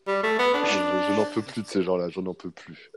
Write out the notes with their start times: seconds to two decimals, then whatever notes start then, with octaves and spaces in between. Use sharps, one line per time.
0.07 G3
0.23 A3
0.39 B3
0.54 D4